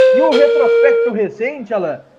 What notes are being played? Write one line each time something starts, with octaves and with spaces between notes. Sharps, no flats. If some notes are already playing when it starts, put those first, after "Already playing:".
Already playing: C5
A#4